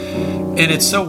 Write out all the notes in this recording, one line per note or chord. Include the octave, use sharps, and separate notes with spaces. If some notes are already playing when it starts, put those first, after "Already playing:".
Already playing: F#2 D#3 F#3 D5
F#2 D#3 F#3
F#2 D#3 F#3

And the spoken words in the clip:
And it's so